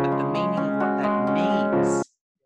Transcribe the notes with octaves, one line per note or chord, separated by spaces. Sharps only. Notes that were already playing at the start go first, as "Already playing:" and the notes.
Already playing: C#3 F3
G#3
G#3
C#4
F#4
G#3
C#4
C#4
C#3 F3 F#4